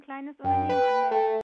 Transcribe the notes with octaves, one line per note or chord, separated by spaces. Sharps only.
F#2 G5
B4
A3